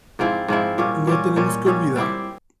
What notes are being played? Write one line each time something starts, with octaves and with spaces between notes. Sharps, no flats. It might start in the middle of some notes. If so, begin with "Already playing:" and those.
G#2 F3 C4 E4
G#2 F3 C4 E4
A#2 G3 C#4
A#2 G3 C#4
A#2 G3 C#4
A#2 G3 C#4
G3 C4 E4 G4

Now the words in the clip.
No tenemos que olvidar